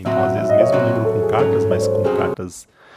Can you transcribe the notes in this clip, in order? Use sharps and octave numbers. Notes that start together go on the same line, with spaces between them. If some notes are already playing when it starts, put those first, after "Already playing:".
A2 F#3 C4 F#4 E5
F#5
E5
D#5
C#5
A2 F#3 C4 F#4
A4
G#4
G#2 F#3 C#4 A4
C#5
C5
A4
C2 C3 F#3 C#4 F#4 G#4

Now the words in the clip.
Então, às vezes mesmo um número com cartas, mas com cartas